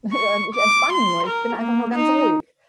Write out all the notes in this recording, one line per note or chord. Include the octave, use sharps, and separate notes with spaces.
C#6
D6
C6
A#4
A#3
D#4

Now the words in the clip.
Ich entspanne nur, ich bin einfach nur ganz ruhig.